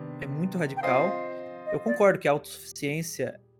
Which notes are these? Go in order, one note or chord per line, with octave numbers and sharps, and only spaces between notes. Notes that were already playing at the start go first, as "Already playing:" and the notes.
Already playing: C3 D#3 B3 D4
G5
C4 F4 C5 D#5 F5
D#5
D5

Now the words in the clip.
É muito radical. Eu concordo que a autossuficiência